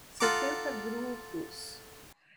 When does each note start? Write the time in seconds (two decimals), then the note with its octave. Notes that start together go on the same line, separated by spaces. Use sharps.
0.20 F4 A4 F#5 A#5 D6